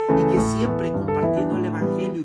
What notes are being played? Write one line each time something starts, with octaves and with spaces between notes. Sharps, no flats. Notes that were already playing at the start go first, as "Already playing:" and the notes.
Already playing: A4
C#3 E3 A3
A2
E3 B3
G2
A4
E3 B3 E4
D4
A2
E3 G3 B3